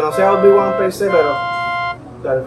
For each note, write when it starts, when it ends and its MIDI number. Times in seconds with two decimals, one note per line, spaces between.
0.10 0.86 72
0.10 0.86 76
1.08 1.91 77
1.08 1.91 84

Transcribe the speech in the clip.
no sea Obi-Wan per se, pero Darth